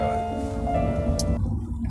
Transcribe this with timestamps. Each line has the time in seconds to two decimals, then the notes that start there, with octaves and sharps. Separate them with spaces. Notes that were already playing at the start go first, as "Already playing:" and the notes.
Already playing: A3 D#5 F5
0.31 C#4
0.67 F5
0.74 E3 D5 E5
1.17 E3